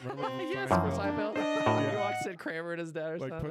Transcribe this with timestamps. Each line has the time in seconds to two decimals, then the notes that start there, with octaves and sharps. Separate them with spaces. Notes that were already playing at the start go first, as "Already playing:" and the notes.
0.17 C4
0.71 F#2 E3 F3 A#3
1.03 D4
1.36 D4 C5 D#5 A#6
1.66 A2 F#4 A#4
1.97 F#5